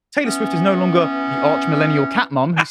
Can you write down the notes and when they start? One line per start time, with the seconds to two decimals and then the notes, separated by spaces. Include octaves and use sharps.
0.24 E3 B3 C#4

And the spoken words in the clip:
Taylor Swift is no longer the arch millennial cat mum who's